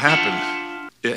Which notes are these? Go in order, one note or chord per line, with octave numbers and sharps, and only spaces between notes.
D4 F4 E5 F#5 A5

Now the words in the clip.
happened? It